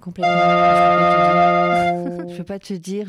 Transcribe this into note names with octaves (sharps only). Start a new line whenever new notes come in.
F3 D#5 F5